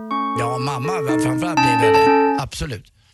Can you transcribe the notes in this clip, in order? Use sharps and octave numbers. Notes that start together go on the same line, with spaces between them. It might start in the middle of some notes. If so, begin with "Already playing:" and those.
Already playing: A3
C#4 C#6
A4
C#4
A4
D#4
D#4
C#4 A5
A4
A5
C#4